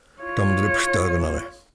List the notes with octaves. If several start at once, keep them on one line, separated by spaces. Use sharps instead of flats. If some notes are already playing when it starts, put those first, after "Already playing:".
F4 C#5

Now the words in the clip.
Dat we erop gestuigen hadden.